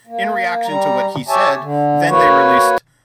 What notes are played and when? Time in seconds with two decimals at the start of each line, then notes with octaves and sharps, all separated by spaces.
0.07 A#3
0.65 G3 A#5
1.29 G4 C#5 E5 G#5 A5
1.60 D3
2.09 A#3 F#4 B4 C#5